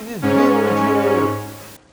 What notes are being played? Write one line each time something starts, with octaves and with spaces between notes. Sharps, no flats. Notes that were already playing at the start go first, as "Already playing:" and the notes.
G#2 C#4